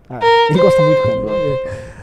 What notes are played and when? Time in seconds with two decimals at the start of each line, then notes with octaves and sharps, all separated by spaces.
0.22 A#4
0.58 C5
1.29 C5